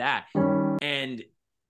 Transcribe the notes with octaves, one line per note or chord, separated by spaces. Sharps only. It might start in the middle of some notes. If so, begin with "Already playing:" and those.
D#3 G3 C#4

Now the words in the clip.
that. And